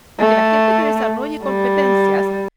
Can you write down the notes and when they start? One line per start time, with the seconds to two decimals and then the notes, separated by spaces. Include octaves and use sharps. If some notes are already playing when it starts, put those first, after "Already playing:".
0.20 A3
1.45 G3